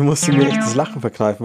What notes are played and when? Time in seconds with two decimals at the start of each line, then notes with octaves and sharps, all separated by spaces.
0.23 F3
0.32 D#3
0.41 C#4
0.50 A3